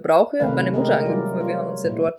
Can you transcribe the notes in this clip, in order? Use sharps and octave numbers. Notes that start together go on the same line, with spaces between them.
C3 D#3 A3 C#4 B4 F5
G#3 A3 C#4 G4 A#4 D#5
F#3 G3 F4 A#4 D5
F4 C#5
A#2 G#3 E4